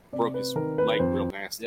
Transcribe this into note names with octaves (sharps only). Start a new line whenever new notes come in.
C3 D5
B4
D#3 A#4
B4
F2 C5